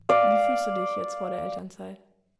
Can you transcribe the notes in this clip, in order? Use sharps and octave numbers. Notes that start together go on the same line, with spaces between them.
D5 F5